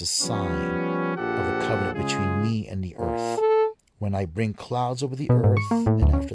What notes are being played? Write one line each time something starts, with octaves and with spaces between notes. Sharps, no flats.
F3 G3 B3 C#4
A#1 F3 G4 A4 F#5
C#3 G#3 F4 G#4
A#2
A4
B2
G#2
C#6
A#3
A2
D2
C#4